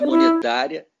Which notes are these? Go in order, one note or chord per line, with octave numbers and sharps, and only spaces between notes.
D5
D4
E4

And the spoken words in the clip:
monetária